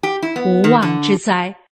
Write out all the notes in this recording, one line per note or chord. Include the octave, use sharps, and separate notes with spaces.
G4
E4
B3
D#3
D3